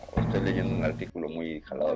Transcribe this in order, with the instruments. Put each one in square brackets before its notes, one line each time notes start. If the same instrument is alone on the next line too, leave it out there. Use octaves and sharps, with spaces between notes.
[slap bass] G#1 A#2 E3 A3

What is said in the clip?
O estoy leyendo un artículo muy jalado.